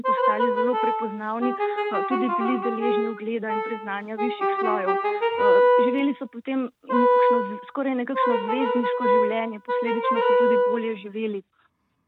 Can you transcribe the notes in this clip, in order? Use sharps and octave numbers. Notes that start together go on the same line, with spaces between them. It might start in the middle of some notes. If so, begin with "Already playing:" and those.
C5
B4
C5
B4
B4
A4
G4
G#4
G#4
G4
F#4
F4
G4
F#4
G4
G#4
A4
G#4
G4
G4
F#4
G4
G#4
A#4
B4
C5
B4
C5
B4
A#4
A4
A#4
B4
B4
B4
B4
A#4
C5
A#4
B4